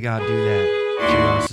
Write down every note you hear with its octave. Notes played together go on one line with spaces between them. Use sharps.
G#4 B4
D#2 E4 F#4 D5 C6